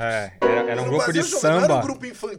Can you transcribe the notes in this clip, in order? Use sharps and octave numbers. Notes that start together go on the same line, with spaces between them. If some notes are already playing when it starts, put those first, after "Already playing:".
B3 C#4 F#4 A#4 B4 C#5